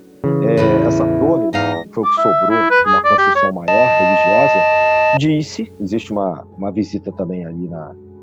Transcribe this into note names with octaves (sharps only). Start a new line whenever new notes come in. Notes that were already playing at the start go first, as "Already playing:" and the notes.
C#3 E3
E2 A2 E4 B4
E2 G#2 D#4 F5 A#6
D6
E5
E4
B4
G#4
D5
G4
C#5
D#5 A5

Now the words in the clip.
é, essa torre, que foi o que sobrou de uma construção maior, religiosa, disse, existe uma, uma visita também ali na